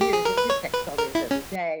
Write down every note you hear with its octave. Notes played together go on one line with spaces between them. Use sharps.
G4
G#4
A#4
B4
C#5
B4
A#4
E4
C#4